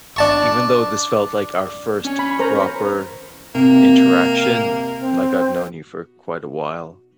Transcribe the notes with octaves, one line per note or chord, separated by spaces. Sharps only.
D4 A5 C#6
C#4
B5
A#4 C5 A#5
C3 A#3
C4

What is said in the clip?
even though this felt like our first proper interaction, like I've known you for quite a while,